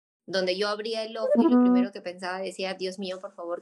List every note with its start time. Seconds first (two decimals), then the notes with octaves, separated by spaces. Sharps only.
1.23 C5
1.29 D5
1.36 A#3
1.43 E4
1.50 B3